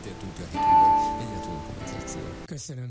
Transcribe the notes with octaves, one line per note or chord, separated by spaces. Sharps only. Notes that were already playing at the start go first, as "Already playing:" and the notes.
Already playing: A2 E3 B3
A2 G3 D4
E3 G3 C4